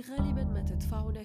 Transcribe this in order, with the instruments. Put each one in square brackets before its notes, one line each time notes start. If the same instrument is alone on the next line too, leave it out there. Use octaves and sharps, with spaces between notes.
[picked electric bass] E1 D2 G3